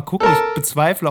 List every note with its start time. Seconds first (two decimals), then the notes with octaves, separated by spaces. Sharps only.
0.20 A4
0.23 A#4
0.26 A5